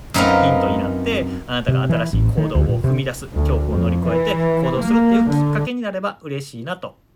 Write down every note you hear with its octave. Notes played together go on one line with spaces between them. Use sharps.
F#2 C4 D#4 A#4 B4 F5
C3
E3
A1
D#3
D2
A#2
C3
D2
F2
E3
A#3
D3